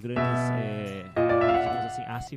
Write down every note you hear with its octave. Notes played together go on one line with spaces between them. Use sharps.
B2 E5
A#2 D#5
D5
E5
F5
F#5
F#5